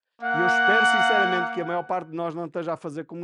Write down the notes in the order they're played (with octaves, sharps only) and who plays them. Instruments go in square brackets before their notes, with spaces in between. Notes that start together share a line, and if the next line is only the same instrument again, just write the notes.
[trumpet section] A#3 F#5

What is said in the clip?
E eu espero sinceramente que a maior parte de nós não esteja a fazer como